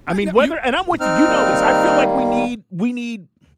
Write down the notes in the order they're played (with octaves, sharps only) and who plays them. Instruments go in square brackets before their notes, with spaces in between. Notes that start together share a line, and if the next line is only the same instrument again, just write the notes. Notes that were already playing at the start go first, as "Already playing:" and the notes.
[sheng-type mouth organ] C4 D#4 F6
[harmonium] D#3 G3 A#3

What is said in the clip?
I mean, whether and I'm with you. You know this. I feel like we need we need